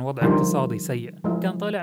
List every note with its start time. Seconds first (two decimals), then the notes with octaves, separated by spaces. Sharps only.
0.21 D3 F3 G3 D#4 F4 A#4
1.24 F3 G#3 E4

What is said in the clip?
وضع اقتصادي سيء. كان طالع